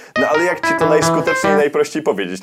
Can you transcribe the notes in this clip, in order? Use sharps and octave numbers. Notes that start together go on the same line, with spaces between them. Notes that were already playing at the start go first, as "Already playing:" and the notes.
D#5
A#4
E4
E3
E3
C5
G3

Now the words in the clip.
no ale jak ci to najskuteczniej i najprościej powiedzieć?